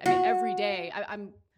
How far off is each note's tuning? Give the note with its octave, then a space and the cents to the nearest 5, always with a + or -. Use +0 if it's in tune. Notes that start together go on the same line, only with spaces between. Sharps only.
F#4 -15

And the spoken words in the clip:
I mean, every day I, I'm